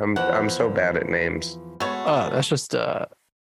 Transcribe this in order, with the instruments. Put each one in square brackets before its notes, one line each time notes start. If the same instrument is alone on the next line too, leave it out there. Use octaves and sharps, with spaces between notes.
[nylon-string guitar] E2 E3 F3 [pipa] F#5
[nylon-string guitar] G#3 B3 F#4 [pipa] A3 C#5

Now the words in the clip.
I'm I'm so bad at names. Oh, that's just uh,